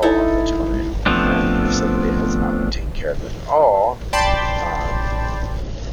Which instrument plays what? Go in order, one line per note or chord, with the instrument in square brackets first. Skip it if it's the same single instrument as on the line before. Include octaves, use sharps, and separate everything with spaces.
[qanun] D#4 E4 A4
[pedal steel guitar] F3 A3 B3 C4 D4
[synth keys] D5 G5 A5 B5 C6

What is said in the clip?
on the toenail. And if somebody has not been taking care of it at all, um,